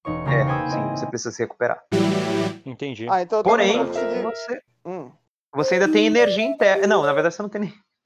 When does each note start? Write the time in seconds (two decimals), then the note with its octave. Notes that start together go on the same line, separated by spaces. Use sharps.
0.05 E1 D#4 C#5 C#6
0.25 C#3 A#3 G4 A#5 C#6
0.47 C5 G5 G#5 B5 D#6 E6
0.70 C4 E4 D#5
1.92 A2 E3 F#3 G3 E4 G4
3.48 A#3 C#4 C7
3.75 F2
3.96 A#4 E5
5.60 C5
5.85 D#4
6.17 D5
6.39 E5
6.59 D#5
6.74 G4
7.02 C#5